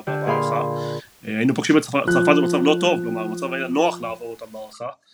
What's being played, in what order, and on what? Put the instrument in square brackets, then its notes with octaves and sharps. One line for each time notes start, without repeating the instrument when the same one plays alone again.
[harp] D3 G4 E6
A#2 G#4 F5 B5 C6
[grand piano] F3 F#6